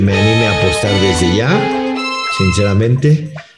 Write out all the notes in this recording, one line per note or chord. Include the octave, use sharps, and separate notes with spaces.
A4 D#5 G#5
B3 D4 A4 F#5 B5 C#7
C4 G#4 A4
C6 E6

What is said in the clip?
me anime a apostar desde ya, sinceramente